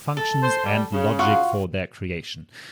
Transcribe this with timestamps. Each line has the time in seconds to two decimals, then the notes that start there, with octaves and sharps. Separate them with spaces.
0.17 A4
0.43 C5
0.65 G3
0.93 C#3
1.19 F4 F#4 F5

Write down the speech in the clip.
functions and logic for their creation.